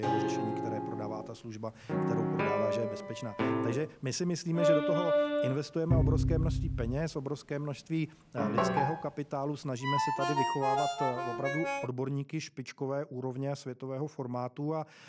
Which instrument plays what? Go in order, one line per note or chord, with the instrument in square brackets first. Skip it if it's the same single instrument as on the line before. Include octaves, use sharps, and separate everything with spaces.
[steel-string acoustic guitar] A2 C3 F3 C#4 G4 G#4
[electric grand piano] D#3 F#3 C#4
[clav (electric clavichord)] G3 G#3 [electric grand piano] D5 B5
[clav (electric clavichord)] A2 C3
[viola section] D4
D4
[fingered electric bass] G1 C2 C3
[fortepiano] G#2 C#3
B1 G4 C#5 E5
G5 G#5
[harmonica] B5
A5
F4
A#5
G#4
F5
A4
F4
C#5
C#4